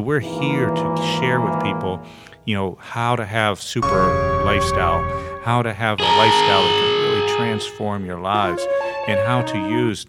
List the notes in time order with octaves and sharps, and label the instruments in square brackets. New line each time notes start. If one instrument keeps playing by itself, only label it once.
[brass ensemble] G#1 E3 A#3
[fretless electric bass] E1 F#2 [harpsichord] C#3 [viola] G4 C#5 [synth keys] C#6
[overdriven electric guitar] G#4 A#4
[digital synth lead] F4
C#5
A5
C#5
D#4